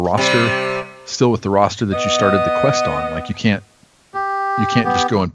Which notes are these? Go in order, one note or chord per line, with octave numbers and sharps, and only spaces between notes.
C3 G3
B3 D#5
G4
B3 G4